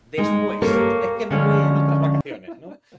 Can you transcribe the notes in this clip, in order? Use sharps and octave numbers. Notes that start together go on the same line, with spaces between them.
G#3 D#4
A#3 G4 A4 A#4 C#5
D3 F3 G#3 C#4 D4